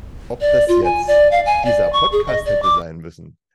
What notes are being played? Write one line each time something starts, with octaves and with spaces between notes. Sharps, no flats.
D5
F4
G#5
D5
F5
G#5
D5
C#6
G#4
D#5
D5
D6